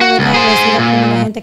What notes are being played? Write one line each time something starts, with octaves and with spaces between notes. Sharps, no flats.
F#4
C#2
G#4 C5
A#2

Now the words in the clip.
de verdad, agradecida con la gente